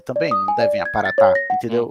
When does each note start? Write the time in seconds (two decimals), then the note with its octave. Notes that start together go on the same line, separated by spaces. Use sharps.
0.16 D5
0.31 D#6
0.48 G#5
0.61 D5
0.85 G#6
1.05 A6
1.18 C#5
1.35 A#6
1.50 F#5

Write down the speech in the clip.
também não devem aparatar, entendeu?